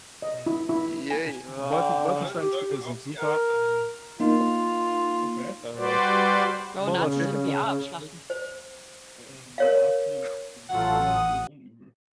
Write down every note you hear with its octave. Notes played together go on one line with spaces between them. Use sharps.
D#5
E4
E4
G#5
G5
G4
A#4
A#3 D#4 F4
G3 F#4 B4 C5 D5
C#3
C5
A#4 C#5 F5
A1 F#3 F4 A4 F#5
D#6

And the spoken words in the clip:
Mhm. Yay. Wolfen, Ja, Wolfenstein-Spiele sind super. Okay. Äh, Wow, Fallout Nazis in VR abschlachten. Mhm. VR-Spiele ich gar nicht so unübel.